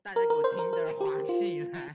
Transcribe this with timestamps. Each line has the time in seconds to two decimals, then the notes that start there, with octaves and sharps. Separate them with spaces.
0.16 A#4
0.30 A#4
0.44 C5
0.59 A#4
0.73 A#4
1.01 G4
1.29 F4